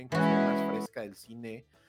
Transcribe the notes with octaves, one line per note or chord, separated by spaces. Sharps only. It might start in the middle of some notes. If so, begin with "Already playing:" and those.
E3 G#3 C#4 E4 F#4